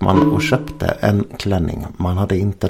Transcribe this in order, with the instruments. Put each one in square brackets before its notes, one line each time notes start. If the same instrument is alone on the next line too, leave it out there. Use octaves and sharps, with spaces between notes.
[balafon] D#3 D4 D#4 A4 B5